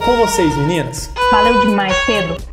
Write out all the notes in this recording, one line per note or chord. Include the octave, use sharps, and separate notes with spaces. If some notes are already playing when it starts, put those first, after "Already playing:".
Already playing: A#4
B4
C#5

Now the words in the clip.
com vocês, meninas. Valeu demais, Pedro.